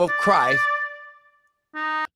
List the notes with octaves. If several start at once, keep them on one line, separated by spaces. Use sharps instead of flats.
D5
D#4